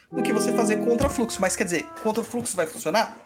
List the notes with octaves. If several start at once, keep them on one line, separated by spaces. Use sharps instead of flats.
E3 G#3 B3 G4
F4
E4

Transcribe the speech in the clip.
do que você fazer contra fluxo. Mas quer dizer, contra fluxo vai funcionar?